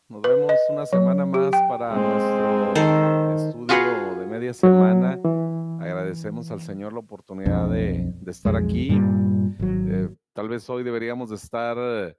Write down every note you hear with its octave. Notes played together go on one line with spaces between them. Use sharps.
B4
D#5
F#3
G4
G5
G#3 C4
D#3 A4 C5
F4 F#4 G#4 B4 F5 F#5
F#3
E3
B1 F2 D4
B1 F2 G#3
G2 A#2 G3
G#1 F#3